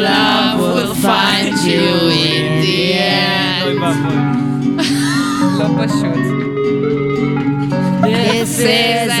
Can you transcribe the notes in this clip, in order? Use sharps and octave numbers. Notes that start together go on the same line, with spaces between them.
C#4
B3
D4
E4
E4
F#4
G#4
E4
D4
C#4
B3
F#3
E3
F#3
G#3
A3
F#4
G#4
G#4
A4
G#4
G#4
A4
C#4
F#3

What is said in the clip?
love will find you in the end. אוי ואבוי לי. לא פשוט. This is